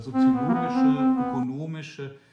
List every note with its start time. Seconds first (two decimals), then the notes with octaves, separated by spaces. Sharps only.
0.13 C4
0.34 B3
0.48 A#3
0.54 B3
0.74 C4
0.95 C4
1.15 B3